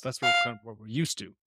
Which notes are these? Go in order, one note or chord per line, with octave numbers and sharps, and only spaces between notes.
F5